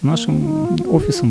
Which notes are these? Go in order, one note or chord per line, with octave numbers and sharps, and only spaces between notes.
A#3
C4
F4
D#4
F4
F4
F#4
G#4
F4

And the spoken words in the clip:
нашим офисом